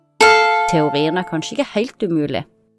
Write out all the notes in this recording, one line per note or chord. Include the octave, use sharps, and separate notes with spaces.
A4 F5